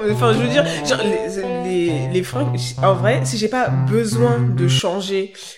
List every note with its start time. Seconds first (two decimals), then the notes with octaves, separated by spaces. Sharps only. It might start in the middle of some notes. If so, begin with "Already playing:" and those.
0.09 B2
0.20 B2
0.31 C3
0.43 D3
0.54 E3
0.76 D3
0.88 C3
0.99 A3
1.43 B3
1.88 C3
2.32 B2
2.77 C3
2.93 B2
3.08 C3
3.67 C3
4.12 B2
4.22 C3
4.32 B2
4.57 C3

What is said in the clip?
enfin, je veux dire, genre, les, les, les fringues, en vrai, si j'ai pas besoin de changer